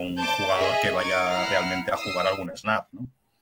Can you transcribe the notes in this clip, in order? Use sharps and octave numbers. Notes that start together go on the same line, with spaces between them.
C5 A5 D6 G6
G#4 D#5 E5
D#4 A#4 C#6 G#6 A6 D7
E4 F#5 A#5 F6 C7
D#6 E6 C7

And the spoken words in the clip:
un jugador que vaya realmente a jugar algún snap, ¿no?